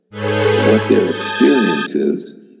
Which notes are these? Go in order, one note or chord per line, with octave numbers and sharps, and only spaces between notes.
G#2 G#4 A4 B4 C#5 G6
A5 D#6 G6 G#6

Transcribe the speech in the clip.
what their experience is